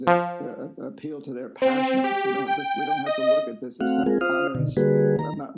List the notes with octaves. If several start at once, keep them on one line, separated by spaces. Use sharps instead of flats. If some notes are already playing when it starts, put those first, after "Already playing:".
F3
C4
G4
G5
D#5
A3 C4 F#4 F5 F#5
G#3 C4 F4 G#4 A#4
F4 C5 F5 D#6 F6
B2 D3 D#3
D3 G3 A#3 F#4 G#4 B4
D#3 A#5